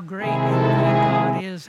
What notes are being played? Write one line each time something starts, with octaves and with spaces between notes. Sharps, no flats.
C3 D#3 G#3 C4 E4 G#4
A4
G#4